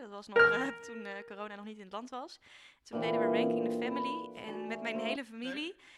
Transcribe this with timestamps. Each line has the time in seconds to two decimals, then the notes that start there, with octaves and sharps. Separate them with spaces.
0.36 A#4 F6
2.93 A#2 D3 E3 C4
3.29 D#5
3.85 B4 D5
4.47 D4 F#4 G#5
4.69 A3
4.94 A3 F4 C5 E5